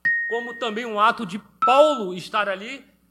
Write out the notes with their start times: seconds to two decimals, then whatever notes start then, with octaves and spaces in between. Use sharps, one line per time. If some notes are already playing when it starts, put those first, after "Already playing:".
0.05 A#6
1.62 E6